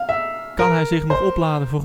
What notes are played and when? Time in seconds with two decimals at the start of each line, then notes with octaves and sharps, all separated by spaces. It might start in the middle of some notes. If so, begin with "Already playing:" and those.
Already playing: F5
0.09 E5
0.59 A#4
1.10 C5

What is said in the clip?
kan hij zich nog opladen voor